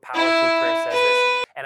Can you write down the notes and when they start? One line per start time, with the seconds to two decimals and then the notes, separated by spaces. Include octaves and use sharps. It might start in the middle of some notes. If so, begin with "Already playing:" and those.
0.14 E4
0.91 B4